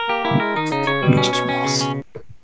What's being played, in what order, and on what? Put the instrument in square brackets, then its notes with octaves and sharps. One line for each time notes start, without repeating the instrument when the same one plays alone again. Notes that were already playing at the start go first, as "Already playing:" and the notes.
Already playing: [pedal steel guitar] A#4
[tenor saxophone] A#3 [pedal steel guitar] G4
[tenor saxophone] A#3 [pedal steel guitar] E4
[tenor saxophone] G#3 [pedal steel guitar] A#4
[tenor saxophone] D#3 [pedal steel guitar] D#4
[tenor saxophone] C#3 [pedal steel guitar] D#4
[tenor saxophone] C#3 [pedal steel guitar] C#5
[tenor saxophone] B2 [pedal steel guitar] G3
[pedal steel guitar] C#4
[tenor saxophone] B2 [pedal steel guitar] C#5
[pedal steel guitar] C#4
C#3
C#4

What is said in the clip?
お願いします。